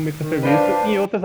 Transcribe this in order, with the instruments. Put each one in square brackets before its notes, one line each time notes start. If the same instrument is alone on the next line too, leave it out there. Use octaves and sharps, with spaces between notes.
[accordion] D#3
[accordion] D4 [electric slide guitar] B4 C5 F5